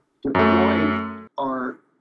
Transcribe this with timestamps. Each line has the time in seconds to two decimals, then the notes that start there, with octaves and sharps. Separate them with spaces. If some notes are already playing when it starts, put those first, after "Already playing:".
0.35 F#2 A3